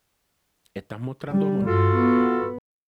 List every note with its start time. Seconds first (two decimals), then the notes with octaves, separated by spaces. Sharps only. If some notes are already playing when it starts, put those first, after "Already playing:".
1.30 G3
1.66 G2 F4 F#4 A4
1.94 B3